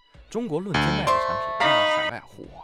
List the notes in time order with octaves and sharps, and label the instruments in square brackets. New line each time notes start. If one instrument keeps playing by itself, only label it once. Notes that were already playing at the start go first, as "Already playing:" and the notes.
[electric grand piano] D2
[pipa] A3 C5 D5 [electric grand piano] C6
[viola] D#4 B5 [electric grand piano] F5 A#5 B6